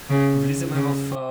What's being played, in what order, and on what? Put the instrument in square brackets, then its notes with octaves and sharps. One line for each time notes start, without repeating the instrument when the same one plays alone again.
[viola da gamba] C#3
C#3